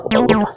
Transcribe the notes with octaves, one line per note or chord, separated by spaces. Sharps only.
A3
B3
A3
G#3